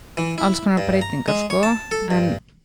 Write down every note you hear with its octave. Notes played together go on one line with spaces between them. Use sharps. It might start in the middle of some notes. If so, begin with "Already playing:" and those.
E3
E4
G2
A#5
G#3
C#5
A5
A4
G2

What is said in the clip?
alls konar breytingar sko. En